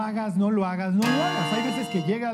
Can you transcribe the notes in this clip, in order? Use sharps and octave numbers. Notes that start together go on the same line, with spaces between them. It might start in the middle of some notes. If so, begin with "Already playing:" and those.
D#3 D4 F5 G#5 B5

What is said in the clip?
hagas, no lo hagas, no lo hagas. Hay veces que llega